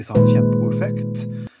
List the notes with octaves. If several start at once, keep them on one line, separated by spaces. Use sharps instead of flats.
A#2 D#3 G#3 B4 C5